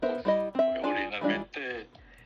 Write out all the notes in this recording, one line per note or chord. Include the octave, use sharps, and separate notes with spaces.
B3 A#4 C5 E5
G3 E4 D#5
C4 E5
D4 F4 G#4 G#5 A5
E3 G3 G#3 D4 F4